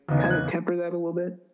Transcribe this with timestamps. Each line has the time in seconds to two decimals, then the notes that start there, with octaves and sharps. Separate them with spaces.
0.08 E2 C#3 E3 B3 D#4
0.20 G#6
0.30 F#6